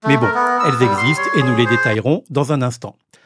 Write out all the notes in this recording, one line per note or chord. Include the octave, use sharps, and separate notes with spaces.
A3
A#4
B3
E6
G3
C6
C#5
G#4
C5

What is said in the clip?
Mais bon, elles existent et nous les détaillerons dans un instant.